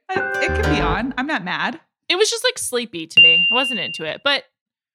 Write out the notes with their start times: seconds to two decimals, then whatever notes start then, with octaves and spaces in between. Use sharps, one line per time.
0.16 G4 C5 F#6
0.34 D5
0.48 D#2
0.63 D3 D#3 B4
0.79 G1
3.17 F7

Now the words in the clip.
I, it can be on. I'm not mad. It was just like sleepy to me. I wasn't into it, but